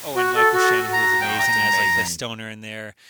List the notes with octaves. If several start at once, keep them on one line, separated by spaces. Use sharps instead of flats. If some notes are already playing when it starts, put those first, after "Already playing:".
F#4
A4
F#4
A#5
G5
A#5